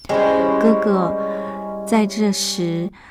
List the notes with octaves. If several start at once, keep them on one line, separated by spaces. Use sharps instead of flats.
G3 G#3 C#4 E4 C5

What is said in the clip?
哥哥在这时